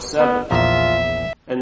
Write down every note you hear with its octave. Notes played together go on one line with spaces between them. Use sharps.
B3
A#1 E2 F4 E5 A#5